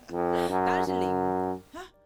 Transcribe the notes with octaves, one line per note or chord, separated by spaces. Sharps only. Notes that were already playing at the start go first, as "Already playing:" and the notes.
F2
F#2
F#2